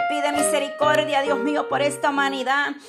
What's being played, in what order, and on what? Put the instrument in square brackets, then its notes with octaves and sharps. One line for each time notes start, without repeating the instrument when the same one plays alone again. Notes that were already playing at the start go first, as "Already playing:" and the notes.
Already playing: [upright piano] F5
F5
G3 D#5
C3 D#5
G3 A#4
C3
G3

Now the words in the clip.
pide misericordia, Dios mío, por esta humanidad,